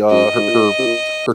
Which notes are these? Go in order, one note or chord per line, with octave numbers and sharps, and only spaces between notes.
F#2 D#5
G#2
A#2
C3
A#2